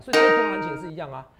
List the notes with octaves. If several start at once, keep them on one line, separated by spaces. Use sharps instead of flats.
D#4 A#4